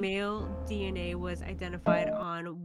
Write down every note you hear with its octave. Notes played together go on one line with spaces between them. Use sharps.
D#1 D#2 C4
F3 A3 D4 D#5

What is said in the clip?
male DNA was identified on